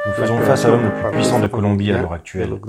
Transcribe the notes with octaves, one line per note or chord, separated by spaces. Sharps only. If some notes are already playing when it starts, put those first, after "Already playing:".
Already playing: D5
D#3 G#3 C4
D#3 G#3 C4 D#5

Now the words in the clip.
Nous faisons face à l'homme le plus puissant de Colombie à l'heure actuelle.